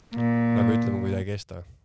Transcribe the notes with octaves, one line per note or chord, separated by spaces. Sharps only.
A#2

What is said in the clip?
Nagu ütleme, kui ta ei kesta?